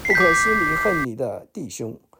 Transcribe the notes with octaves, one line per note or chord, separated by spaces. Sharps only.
C7
B6
G6
D6